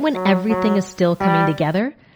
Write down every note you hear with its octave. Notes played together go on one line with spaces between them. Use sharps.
F#3
F#3
G3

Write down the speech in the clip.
when everything is still coming together,